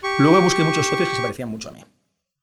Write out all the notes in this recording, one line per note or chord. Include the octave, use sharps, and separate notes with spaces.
G4 C#6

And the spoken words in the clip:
Luego busqué muchos socios que se parecían mucho a mí.